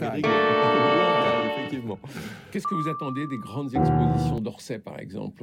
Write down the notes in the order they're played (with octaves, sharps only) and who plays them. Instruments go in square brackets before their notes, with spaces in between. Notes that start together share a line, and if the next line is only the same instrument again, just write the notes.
[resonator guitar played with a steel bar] A3 [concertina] A#3 [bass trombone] D4 [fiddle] F#4 A4
[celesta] D6
[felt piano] D#2 [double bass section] B2 E3 F3 [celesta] F#5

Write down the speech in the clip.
Galerie Guillaume. Ou en taille, effectivement. Qu'est-ce que vous attendez des grandes expositions d'Orsay, par exemple?